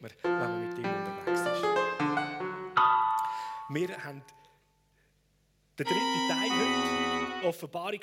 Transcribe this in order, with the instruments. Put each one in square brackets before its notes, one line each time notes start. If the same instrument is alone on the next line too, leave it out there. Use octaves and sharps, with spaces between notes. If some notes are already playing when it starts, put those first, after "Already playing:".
[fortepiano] F3
G3
F3
D5
G#4
C5
D3
F#5
F#3
[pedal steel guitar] A5 B5 C#6 D#6 F6
[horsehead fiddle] C4 [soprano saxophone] A#4 [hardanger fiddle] B5
[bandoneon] E2 D#6 [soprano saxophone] F#4